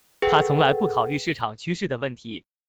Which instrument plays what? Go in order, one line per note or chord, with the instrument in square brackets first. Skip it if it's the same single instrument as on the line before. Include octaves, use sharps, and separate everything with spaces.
[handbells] G#4 B4 G5 [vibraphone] A4 F#5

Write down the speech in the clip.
他从来不考虑市场趋势的问题。